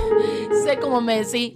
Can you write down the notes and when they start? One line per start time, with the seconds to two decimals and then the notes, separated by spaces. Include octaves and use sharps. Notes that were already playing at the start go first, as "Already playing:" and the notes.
Already playing: A4 A#4
0.11 G#4
0.50 G#4
0.77 A#4